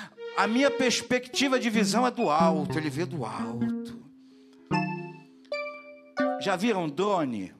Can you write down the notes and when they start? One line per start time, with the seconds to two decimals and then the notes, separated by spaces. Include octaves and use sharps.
0.15 A#4
1.33 F#4
1.75 G3
2.20 D#7
2.40 F#3
2.70 C3
3.39 A#3
3.61 A#3
4.71 D#3 F#3 F4 A5 E7
5.52 D5 D7
6.17 C4 D5 F#5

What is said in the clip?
a minha perspectiva de visão é do alto, ele vê do alto. Já viram drone?